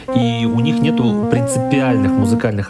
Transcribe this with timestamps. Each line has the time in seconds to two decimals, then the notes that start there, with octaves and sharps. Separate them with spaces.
0.08 C4
0.22 A#3
1.08 G#3
1.23 A#3
1.37 C#4
1.51 C4
2.23 A#3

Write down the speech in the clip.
и у них нету принципиальных музыкальных